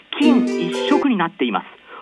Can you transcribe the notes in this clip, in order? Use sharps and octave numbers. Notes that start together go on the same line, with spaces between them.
B3 F4 A4 A#4 D#5
G4 B5
B4 C5 A5 B5 F6 G6
F4 G4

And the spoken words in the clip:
金一色になっています。